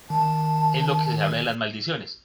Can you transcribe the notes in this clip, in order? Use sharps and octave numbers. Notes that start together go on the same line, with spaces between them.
D#3 A5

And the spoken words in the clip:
es lo que se habla de las maldiciones.